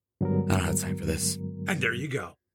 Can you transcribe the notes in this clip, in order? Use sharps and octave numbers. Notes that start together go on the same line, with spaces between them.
G2 D3 F#3 G#3 B3 A#4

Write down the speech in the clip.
I don't have time for this. And there you go.